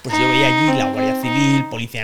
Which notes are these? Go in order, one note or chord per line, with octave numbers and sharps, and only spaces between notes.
D#4
C4
C4
D#4